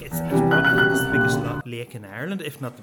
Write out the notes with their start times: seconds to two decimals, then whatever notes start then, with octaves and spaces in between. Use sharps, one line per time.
0.11 E2
0.31 C3 E3 G3
0.51 C#2 F#6
0.65 F#6
0.71 B2 G3
0.78 F#6
0.91 C2
1.11 A#2 G3
1.31 D2